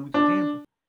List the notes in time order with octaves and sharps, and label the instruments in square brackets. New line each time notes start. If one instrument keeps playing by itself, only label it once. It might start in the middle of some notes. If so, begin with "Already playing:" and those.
[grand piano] D4